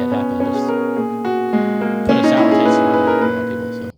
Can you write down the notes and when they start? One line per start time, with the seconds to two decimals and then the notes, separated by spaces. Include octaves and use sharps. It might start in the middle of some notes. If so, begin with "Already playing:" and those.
Already playing: B2 B3
0.12 C#4
0.40 B2 C#4
0.54 G#4
0.68 A#4
0.97 A#2 G#4
1.25 F#4
1.53 A#2 G#3
1.81 A#3
2.09 A#2 C#4
2.24 D#4
2.37 E4
2.51 G#4
2.65 A#2 B4
2.94 B4
3.07 A#4
3.21 A#2 B4